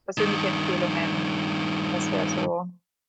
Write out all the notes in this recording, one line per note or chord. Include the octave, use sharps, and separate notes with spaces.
G2 D#3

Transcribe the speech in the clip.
persönliche Empfehlungen. Das wäre so,